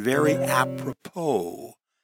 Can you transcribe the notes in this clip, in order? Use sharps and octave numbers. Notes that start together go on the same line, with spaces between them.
C3 F3 C5
C#5
C#5
D5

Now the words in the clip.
very apropos